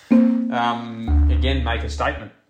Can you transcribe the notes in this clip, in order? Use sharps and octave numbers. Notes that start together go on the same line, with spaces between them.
A#3 C4 C5
D2